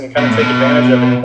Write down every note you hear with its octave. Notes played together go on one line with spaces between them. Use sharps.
B2
A2
B2